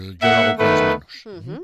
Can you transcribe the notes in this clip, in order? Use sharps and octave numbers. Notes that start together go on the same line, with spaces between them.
A#3 E5 F#5
D#3 A3 B3 B4